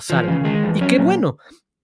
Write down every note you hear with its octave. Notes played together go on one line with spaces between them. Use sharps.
E3 F3
C#3 E3
D#3 G#3
D#3
F2 E3
F#3 C#4
A#2 F#3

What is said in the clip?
sala. Y qué bueno,